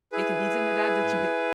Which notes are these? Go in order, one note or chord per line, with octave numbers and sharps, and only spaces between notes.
E4 G#4 B4